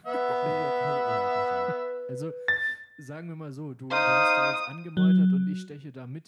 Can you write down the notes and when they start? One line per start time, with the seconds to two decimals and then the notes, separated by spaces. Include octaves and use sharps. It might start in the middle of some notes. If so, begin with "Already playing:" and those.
0.06 B3 B4 E5 F#5
2.48 A6
3.92 D#4 C5 F5 D#6
4.97 F#3